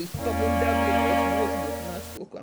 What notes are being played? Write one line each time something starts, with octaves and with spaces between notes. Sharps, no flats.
E2 A#3 C#4 D5